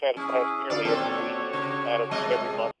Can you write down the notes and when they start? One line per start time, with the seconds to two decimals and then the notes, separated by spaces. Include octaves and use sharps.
0.17 C#4 E4 G#4
0.70 D3 D5 F5
0.85 A#2 C4 F#4 G4 A4 C#5
1.53 C#3
2.11 C3 G#3 D#5